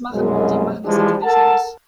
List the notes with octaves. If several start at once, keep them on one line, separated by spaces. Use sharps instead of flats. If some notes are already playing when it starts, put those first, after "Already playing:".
C2 F#2 B2 G#3
E3 F3 G3 G#3 D4 G4
A4 A#4 F#5 A5